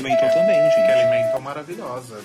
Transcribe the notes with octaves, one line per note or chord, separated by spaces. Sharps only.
F5
E5